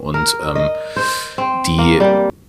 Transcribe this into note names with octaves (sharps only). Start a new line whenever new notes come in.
A#4
D#5
C5
C4
A#3
G3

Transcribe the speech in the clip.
Und ähm, die